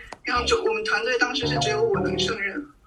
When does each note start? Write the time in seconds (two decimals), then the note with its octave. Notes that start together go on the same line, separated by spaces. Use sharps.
0.36 C#2
0.66 A4
1.42 D2
1.56 B2 F5
1.94 D#1 F#3 F#4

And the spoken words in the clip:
然后就我们团队当时是只有我能胜任，